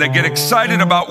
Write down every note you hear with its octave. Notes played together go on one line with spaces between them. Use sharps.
C3
D3
F3